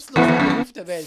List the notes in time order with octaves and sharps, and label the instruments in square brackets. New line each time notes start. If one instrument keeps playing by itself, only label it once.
[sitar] E2 [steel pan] B3 E4 B4 F#5
[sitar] E2
F#2